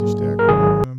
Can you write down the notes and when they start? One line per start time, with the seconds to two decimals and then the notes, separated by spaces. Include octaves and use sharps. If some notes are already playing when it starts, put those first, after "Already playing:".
Already playing: G#2 F#3 A#3 G#4
0.39 A#4
0.48 G#1 G#2 D#3 F#3 G#4